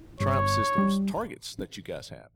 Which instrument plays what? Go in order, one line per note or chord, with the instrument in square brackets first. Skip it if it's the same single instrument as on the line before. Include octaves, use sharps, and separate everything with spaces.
[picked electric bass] G1 [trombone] C#5
[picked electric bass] G3